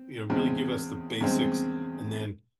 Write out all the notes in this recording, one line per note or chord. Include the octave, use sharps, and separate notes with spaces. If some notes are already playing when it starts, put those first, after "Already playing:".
Already playing: C4
E2 C#3 G#3 C4
E2 C#3 G#3 C4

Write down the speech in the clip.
You know, really give us the basics, and then